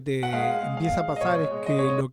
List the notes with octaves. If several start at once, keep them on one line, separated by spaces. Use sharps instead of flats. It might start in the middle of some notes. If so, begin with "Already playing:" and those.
F#5
G#3 F5
G#3
F5
G#3
D#5
B2 C#5
G#3
D#5
G#3 C#5